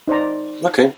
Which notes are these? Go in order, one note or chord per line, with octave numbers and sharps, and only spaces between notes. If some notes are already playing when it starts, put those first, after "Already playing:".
D#4 C5 D5 A#5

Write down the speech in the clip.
Okej.